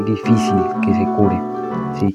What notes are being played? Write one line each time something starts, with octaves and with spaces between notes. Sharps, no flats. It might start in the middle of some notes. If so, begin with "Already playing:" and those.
Already playing: D4 G4 A4
B2 A3 D4 F#4
G4
F#4
B2 A3 D4 F#4
E4
F#4
B2 A3 D4 B4
G4
A4
D2 C#3 F#3 B4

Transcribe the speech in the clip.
difícil que se cure. Sí,